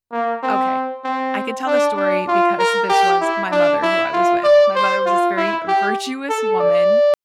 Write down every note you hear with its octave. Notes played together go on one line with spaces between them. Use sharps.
A#3
C4
C4
D4
D4
F4
A#4
G4
E4
D4
E4
F4
D5
C5
F4
E4
G4
A4
D5